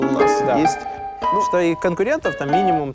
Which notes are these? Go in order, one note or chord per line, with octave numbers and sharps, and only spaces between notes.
C#4 E4
D#4 G#4 D5 G#5
G5
D#5 B5
C#5
D4 F#5